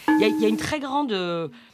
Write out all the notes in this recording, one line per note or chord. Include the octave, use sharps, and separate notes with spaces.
D#4